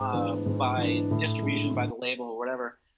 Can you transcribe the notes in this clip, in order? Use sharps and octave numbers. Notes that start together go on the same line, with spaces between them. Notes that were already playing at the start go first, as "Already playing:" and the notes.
Already playing: G#2
E3 B3 D4
G#2
E3 B3 D4
A2
G#3 D4
A2